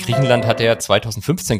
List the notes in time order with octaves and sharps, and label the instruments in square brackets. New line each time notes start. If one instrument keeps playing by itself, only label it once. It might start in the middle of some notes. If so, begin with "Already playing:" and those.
Already playing: [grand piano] A2 F#3
A3 C5 E5
E2